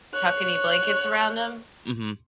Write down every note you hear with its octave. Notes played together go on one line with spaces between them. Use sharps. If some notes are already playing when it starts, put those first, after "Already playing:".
C#5 F#6